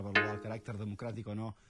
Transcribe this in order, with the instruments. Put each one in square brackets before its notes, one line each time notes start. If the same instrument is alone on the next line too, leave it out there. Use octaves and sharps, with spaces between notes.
[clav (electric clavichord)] G#3 D#4 F4 A4